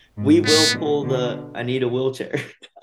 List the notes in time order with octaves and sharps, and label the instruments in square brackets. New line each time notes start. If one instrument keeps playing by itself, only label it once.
[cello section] G#2
[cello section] A2 [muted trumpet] B3
[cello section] B2 D3
B2 D3